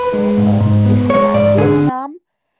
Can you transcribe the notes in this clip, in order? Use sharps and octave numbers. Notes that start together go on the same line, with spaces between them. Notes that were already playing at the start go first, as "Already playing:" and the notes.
Already playing: B4
G#3
G#2
G#2
B3
G#3 C#5
G#2 D5
D3 G#4